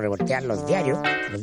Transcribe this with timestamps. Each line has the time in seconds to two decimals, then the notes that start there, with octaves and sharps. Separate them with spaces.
0.20 F3 A#3 G4
0.55 D3
1.04 D#4 F#4 C5 F#5 E6 G6